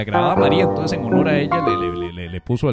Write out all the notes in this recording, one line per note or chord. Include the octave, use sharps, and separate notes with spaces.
F3 G5
G2 A#2 A#4 B4 G#5
F#3 C#4 D#4
F5 C6 C#6
F4 A4 C6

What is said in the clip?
agradaba a María, entonces en honor a ella le, le- le- le- le puso a